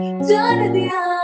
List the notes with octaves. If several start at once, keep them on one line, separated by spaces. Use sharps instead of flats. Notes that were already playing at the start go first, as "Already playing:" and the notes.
Already playing: F#3
C#4
A#2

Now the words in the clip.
जान दिया